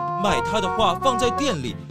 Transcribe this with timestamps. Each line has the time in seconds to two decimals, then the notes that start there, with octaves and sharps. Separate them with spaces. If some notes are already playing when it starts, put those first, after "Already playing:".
Already playing: F4
0.27 A#4
0.64 F#4
1.01 F#4
1.37 C#5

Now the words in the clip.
买他的画放在店里，